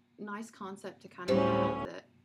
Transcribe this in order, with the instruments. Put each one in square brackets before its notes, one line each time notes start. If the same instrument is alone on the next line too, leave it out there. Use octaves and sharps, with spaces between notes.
[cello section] D2 A2 C#4 [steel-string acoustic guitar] F#3 G3 C4